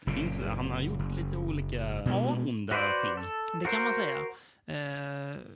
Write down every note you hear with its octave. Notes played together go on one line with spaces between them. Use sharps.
F#1 A#2 C#3
F#1
B2 G#3
F#4 B4 C5 D5
A4
F#4 A#4 C5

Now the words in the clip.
Finns, han har gjort lite olika Ja. on- onda ting. Det kan man säga. Eh,